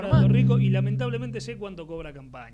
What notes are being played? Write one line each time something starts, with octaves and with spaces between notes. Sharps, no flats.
C3 G3